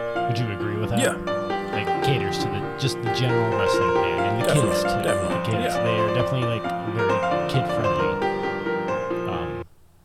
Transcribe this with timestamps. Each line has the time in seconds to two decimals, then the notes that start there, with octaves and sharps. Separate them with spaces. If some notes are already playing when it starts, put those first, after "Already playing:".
Already playing: A#2 D5
0.15 F3 F5
0.38 A#2
0.60 F3
0.83 G2
1.05 F3
1.27 G2 D5
1.50 F3 G4
1.73 F2 G4
1.87 G4
1.94 D3 F3
2.02 G4
2.18 F2
2.40 D3 F3
2.62 A#2
2.85 F3
3.06 A#2 G4
3.29 F3 A#4
3.51 A#2 C5
3.59 A#4
3.66 C5
3.73 F3 A#4
3.81 C5
3.88 A#4
3.95 A#2 G4
4.18 F3 F5
4.41 G2 D5
4.56 C5
4.63 F3
4.71 D5
4.85 G2 F5
5.08 F3 D5
5.30 F2 C5
5.53 F3 F5
5.64 F5
5.75 F2 D5
5.86 C5
5.98 F3 C5
6.08 D5
6.19 F2 D5
6.42 F3 D5
6.64 F2 F5
6.87 F3
6.99 A#4
7.09 F2 C5
7.23 F5
7.31 D3 F3 D5
7.54 F2 F5
7.69 D5
7.77 D3 F3
7.84 C5
7.99 G2 A#4
8.21 F3 G4
8.43 G2 G4
8.66 F3 A#4
8.88 A#2 C5
9.10 F3
9.32 A#2